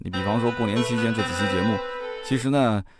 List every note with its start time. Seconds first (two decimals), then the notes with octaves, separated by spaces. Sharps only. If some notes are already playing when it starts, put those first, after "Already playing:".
0.13 C4 B4
0.45 B3
0.76 A3 B4
0.98 B3
1.18 C4
1.29 B3
1.39 C4 B4
2.03 A4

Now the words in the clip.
你比方说过年期间这几期节目，其实呢，